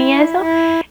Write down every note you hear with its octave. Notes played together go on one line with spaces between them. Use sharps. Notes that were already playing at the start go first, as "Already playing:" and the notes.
Already playing: E4
E4